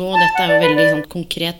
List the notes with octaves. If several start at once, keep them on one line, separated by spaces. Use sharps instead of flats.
A5
F#5
D5
B4
D5